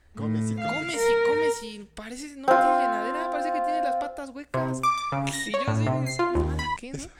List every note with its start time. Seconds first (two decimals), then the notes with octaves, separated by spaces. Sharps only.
0.17 A2
0.60 F5
0.97 A#4
2.48 C4 F4
4.54 C3
4.83 D6
4.98 D6
5.12 C#3
5.33 A#6
5.54 C#5
5.68 A2
5.86 C3
6.06 C7
6.19 F4
6.35 D#2
6.59 B5